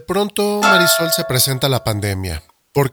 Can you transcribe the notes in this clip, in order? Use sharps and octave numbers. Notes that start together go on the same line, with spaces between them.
C#5 E5 F5 A5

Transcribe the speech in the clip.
pronto, Marisol, se presenta la pandemia. ¿Por